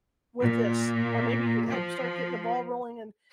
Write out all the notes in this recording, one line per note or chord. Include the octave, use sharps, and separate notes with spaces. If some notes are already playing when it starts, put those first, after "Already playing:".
A#2
F3